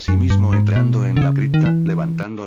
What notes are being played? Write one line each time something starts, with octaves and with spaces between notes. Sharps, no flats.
F#2
G2
G#2
B2
D3
C#3
D#3
E3